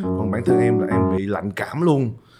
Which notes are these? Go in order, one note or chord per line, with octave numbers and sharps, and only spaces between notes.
F#2
F#3 D4 F#4
F#2